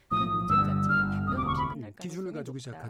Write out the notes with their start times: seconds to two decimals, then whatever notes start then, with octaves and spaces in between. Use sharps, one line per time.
0.11 B1 A2 F3 D#6
0.49 G1 G2 D3 E6
0.89 G1 G2 D3 F6
1.27 E1 D2 C3 D#6
1.37 D6
1.47 C#6
1.57 B5